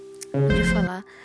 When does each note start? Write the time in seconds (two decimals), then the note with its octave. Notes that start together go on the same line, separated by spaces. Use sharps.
0.34 C#3
0.50 F3 A3 C5